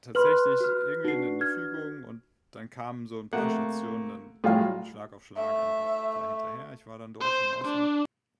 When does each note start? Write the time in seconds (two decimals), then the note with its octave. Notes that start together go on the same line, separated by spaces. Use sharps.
0.15 B4 C6 F6 F#7
0.60 F#4 F6
1.05 D4 D#4 F#4 C7
1.41 F6 G#6
3.33 C3 A3 A#3 F#5
4.44 A2 F#3 G3 F4 G#4 F5
5.37 A3 E5
7.21 C5
7.64 D4